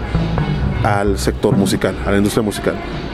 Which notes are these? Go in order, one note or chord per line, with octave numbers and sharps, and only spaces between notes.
A1 E3
D3 D#3 G3
C#2 G2 C#3 G3
G#2 B2
B1
C3 F#3 G3 A#3